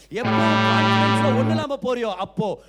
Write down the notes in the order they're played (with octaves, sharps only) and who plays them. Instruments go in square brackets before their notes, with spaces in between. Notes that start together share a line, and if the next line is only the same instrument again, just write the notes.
[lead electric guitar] A2 [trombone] G3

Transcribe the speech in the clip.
எப்போவும் கான்ஃபிடென்ஸில் ஒன்றும் இல்லாமல் போறியோ அப்போ